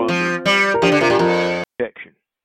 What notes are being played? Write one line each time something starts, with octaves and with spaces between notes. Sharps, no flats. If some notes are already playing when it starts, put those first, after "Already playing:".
Already playing: C4 F4
F3
G3
A#4
F3 D4 G4
D3
C3 F4 A#4
A#2 G4
F2 F4 A#4